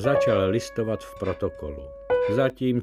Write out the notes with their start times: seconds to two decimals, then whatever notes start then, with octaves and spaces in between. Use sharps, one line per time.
0.04 D5
0.15 C#5
2.10 B4